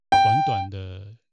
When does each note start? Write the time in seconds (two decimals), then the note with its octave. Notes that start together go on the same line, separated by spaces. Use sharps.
0.12 G5